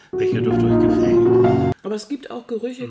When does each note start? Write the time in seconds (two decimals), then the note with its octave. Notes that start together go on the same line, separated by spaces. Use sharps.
0.13 F#3 F#4
0.32 A#2 F#4
0.51 A#1 F4
0.69 A#1 D#4
0.88 F#3 F4
1.06 A#2 F4
1.25 C#3 F#4
1.43 F#2 F5